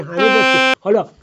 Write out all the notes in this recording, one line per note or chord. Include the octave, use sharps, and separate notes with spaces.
C4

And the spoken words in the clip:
همه داشت. حالا